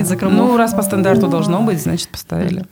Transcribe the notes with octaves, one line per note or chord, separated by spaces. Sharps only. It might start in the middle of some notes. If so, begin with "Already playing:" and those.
A#2
C#4
A#3
G3
A2
C3
C#4
G#3
D3
B2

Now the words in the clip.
из закромов. Ну, раз по стандарту должно быть, значит, поставили.